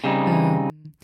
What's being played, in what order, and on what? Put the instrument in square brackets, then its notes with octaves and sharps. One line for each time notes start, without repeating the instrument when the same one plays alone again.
[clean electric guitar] C#3 G3 C4 D#4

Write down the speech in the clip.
Ehm,